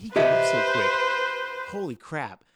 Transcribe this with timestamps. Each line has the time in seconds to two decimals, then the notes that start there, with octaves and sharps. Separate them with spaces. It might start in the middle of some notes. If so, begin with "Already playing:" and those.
0.16 G4 B4 C5 D#5 E5